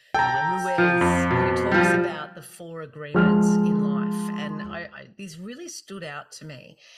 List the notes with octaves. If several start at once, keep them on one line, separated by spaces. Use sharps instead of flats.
A4 G5 A#5
F3
F2
B2
F3 G3
F3 G#3 F6